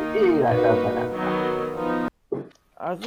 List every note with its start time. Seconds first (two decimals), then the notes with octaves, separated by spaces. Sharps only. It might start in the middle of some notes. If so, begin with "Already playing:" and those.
Already playing: D#3 A#3 D#4
0.47 A#3 D#4 F#4 B4
1.11 D#3 F#3 B3 D#4
1.75 F3 B3 D#4